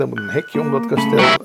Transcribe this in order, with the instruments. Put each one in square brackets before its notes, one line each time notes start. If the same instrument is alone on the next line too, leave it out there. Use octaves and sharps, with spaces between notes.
[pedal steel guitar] F#6
A#3
C#3 A3 B5
[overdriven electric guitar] F#3 E4 [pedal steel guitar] G5 E6